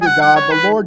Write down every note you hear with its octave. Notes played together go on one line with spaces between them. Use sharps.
G#5
F#5
F#5
C#5
B4